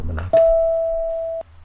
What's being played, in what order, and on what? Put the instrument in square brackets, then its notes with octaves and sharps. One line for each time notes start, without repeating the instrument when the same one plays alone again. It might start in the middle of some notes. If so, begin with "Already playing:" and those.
[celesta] E5